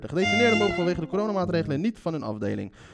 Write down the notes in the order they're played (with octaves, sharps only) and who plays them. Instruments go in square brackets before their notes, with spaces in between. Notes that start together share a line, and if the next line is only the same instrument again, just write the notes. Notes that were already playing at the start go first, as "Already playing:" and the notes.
[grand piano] G#2 [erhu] F5
[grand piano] F3
C4
F4
G#2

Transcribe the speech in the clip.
De gedetineerden mogen vanwege de coronamaatregelen niet van hun afdeling.